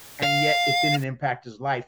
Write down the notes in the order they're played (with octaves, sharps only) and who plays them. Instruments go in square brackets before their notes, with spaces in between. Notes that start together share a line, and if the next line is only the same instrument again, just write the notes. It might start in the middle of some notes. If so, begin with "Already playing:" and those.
[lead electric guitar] F5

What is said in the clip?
and yet it didn't impact his life.